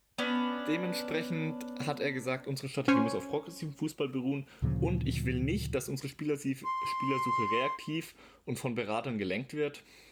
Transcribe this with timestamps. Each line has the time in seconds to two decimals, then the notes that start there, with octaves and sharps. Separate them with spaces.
0.18 B3 C#4 D4
2.88 C#4 C5 C#5 G#5
4.62 D2 A#2 C#3 F3
6.64 C6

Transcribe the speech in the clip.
Dementsprechend hat er gesagt, unsere Strategie muss auf progressivem Fußball beruhen und ich will nicht, dass unsere Spielersuche reaktiv und von Beratern gelenkt wird